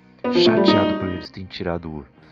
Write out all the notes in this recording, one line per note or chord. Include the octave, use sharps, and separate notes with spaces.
B3
F3
A3
G3
D#4